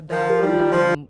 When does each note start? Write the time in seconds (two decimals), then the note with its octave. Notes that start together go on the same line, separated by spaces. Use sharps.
0.10 F3 A#4
0.30 G4
0.41 G3 D#4
0.50 F4
0.72 F3